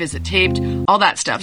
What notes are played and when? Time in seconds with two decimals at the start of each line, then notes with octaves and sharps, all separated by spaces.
0.12 E2
0.44 C3 G#3 C4 F4